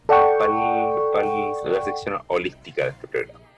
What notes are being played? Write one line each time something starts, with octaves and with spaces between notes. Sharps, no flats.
A4 D5 F#5 G5 C#6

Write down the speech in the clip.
para la sección holística de este programa.